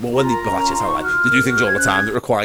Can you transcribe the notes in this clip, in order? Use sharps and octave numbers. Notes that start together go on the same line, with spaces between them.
F4 A#5
G#5
A#4 A#5
C#4
F4
D#4 C6
C#6
F#4
F6
F4
A#4
F#4
C5
G#6
C#4 F#6
G#4 G#6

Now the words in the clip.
Well, when they well, actually tell lie, they do things all the time that require